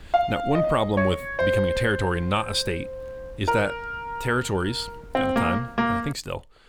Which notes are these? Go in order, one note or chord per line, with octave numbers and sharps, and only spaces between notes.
F5
D#5
C#5
C5
A#4
C4
A#3
A#3